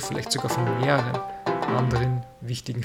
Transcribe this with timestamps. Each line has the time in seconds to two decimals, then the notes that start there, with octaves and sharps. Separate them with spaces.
0.03 G3
0.15 A3
0.26 A#3
0.38 C4
0.50 D3 E3 D4
0.58 F3
0.66 C3 E3
0.83 C4
0.98 D3 D4
1.14 G3 G4
1.46 C3 E3 F3 F4
1.62 D3 D4
1.68 A2 C3
1.79 A#3
1.96 C4